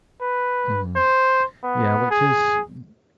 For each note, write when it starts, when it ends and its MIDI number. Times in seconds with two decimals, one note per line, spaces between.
0.21 0.81 71
0.96 1.43 72
1.63 2.08 59
2.11 2.61 68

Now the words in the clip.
Mm-hmm. Yeah, which is